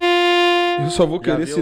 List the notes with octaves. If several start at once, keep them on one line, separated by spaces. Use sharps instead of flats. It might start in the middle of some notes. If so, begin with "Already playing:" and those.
Already playing: F4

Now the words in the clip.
Eu só vou Já querer se?